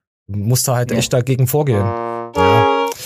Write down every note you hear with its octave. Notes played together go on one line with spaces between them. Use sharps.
A#2
C#4 G#4 A#4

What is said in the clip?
Du musst da halt ja. echt dagegen vorgehen. Ja.